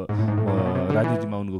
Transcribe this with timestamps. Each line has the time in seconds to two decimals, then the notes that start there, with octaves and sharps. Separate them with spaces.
0.09 G#2
0.19 A2
0.28 G#2
0.37 A2
0.48 G#2
0.57 A#2
0.66 B2
0.75 C3
0.90 D3
1.04 E3